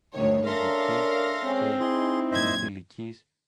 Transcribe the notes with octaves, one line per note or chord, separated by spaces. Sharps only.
D2 D#3 F3 F#3 C#5
C#4 D4 A4 A#4 E5 F5 C6 A#6
G#3 C4 C#4
D#4 E4 G#4 C6
F#2 A#2 C5 D#5 E5 G#6